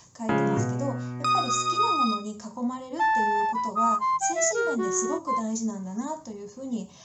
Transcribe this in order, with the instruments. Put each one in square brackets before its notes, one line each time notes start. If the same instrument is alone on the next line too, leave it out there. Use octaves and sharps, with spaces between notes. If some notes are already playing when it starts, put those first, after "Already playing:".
[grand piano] C#3 F3 G#3
B2
[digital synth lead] D#6
[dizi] A5
B5
D#6
C6
G5
E5
A#4
F#4
C6